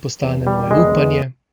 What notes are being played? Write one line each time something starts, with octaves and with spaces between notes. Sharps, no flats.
E2
E2
G3
D#3
G#3
E2
E2